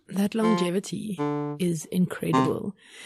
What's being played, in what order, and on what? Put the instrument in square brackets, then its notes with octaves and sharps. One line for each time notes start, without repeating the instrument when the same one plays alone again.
[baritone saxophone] F3
D3
C3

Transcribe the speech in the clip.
That longevity is incredible.